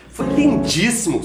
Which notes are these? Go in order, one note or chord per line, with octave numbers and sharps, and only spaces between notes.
E2 C#3 F#3 A3 C#4 C5